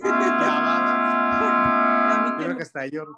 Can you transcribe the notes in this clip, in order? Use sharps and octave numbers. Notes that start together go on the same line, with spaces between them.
G#3 A3 B3 C#4 E4 F4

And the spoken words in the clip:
clavadas. A mí que,